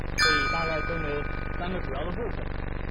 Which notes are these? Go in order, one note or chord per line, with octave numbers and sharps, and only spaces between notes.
D#6 F#6 G6 A6 D7